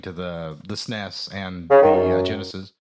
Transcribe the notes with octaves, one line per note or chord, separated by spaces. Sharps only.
C#3
D#3
F#2